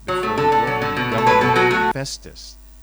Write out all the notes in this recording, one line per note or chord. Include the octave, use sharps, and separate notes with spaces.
F#3
A3
D3 A4
D3
F#3
D3
B2
A3
A4
F#3 B4
B2 A4
F#3 F#4
A3 F#4